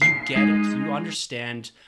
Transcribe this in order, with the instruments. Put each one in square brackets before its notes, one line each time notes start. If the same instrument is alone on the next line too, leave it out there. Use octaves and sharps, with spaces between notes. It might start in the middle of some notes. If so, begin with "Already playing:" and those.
[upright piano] C7
[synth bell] G#3 D#4